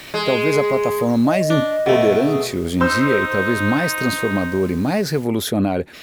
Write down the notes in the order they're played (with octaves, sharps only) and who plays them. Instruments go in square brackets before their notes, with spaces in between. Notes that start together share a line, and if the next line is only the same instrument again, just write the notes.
[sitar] G#3
[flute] D#5
[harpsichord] D4
B2 A3
[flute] G#4
[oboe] D#4 [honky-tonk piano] C5 E6 G6